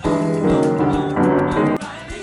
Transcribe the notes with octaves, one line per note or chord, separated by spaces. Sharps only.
G2 E3 G#3
F#1 F#2 D#3 F#3 A#3
D2 D3 G3
G1 F#2 D3 F#3
D#3 G#3